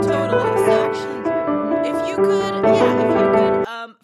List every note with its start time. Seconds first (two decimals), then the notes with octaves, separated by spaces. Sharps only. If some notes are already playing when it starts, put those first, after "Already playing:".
Already playing: B1 A2 G3 G4
0.08 E4
0.32 B4
0.44 A4
0.56 G4
0.67 A3 A4
1.25 E4
1.47 D4
1.71 E4
1.93 E4
2.18 G3 G4
2.40 G3 G4
2.63 B1 A2 G3 A3 A4
2.81 B3 B4
2.98 A3 A4
3.09 E4
3.15 G3 G4
3.33 A3 A4